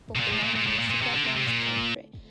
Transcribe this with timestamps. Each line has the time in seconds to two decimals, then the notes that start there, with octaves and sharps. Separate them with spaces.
0.16 C3
0.20 A#2
0.32 A2
0.44 A#2
0.56 A#2
0.67 A2
0.79 A#2
0.90 A#2
1.02 C3
1.13 D3
1.24 C3
1.36 C3
1.48 A#2